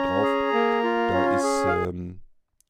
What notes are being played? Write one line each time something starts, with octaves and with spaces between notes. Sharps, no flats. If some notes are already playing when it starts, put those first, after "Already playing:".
Already playing: C#4 A#5
G#4
A#3
F4
C#4
G#4
F5